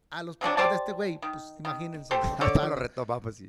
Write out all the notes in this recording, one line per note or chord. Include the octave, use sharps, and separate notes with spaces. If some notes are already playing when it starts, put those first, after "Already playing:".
C3 F3 F#3 D4
G4 C5 D5 A5
D#3
D#3
G4 A4 C5
D3 A4 C#5 D5